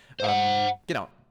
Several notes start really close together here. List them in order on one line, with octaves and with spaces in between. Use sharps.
C5 F5 F#5